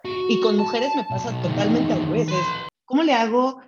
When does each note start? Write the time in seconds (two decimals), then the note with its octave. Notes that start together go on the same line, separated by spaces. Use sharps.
0.05 F#4
0.59 A5
1.10 B1
1.45 E2 D#3
2.28 B4 C6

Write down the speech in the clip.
y con mujeres me pasa totalmente al revés. Es, ¿cómo le hago?